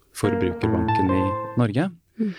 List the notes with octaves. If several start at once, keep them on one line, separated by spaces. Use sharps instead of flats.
A#3
A2
A5
C5